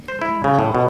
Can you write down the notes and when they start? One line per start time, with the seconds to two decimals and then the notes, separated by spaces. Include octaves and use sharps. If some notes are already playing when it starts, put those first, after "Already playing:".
0.08 C5
0.22 E4
0.44 C#3
0.59 A2
0.75 B2